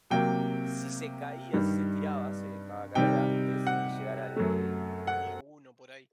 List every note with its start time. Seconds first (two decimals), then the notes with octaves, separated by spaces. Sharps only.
0.10 C3 F#3 A#3 G5
1.53 G2 D#3 G3
2.95 C3 D#3 G3 G5
3.67 F#5
4.36 F#2 F#3 A3
5.07 F#5